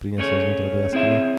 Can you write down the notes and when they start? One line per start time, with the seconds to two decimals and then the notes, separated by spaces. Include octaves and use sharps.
0.18 A3 C#4 G#4 C#5
0.93 C4 E4 G#4 C#5 E5